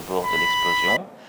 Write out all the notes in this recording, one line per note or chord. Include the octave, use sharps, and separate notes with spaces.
B5